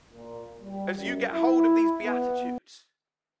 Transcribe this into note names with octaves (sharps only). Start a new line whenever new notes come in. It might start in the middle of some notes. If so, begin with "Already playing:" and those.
A#2
G3
F#2
E4
B3